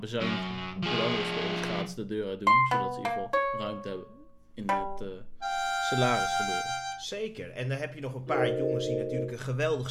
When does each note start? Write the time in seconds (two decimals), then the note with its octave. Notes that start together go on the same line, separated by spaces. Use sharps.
0.20 F#2
0.83 F3 G#4
2.47 C6
2.71 B3
3.05 A#3
3.33 C#5
4.69 G3
5.43 F5 G5
8.27 D#4 F#4 A4 A#4 C5 D#5